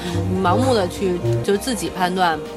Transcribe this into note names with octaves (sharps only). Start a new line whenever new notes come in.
G2
G#2
A#2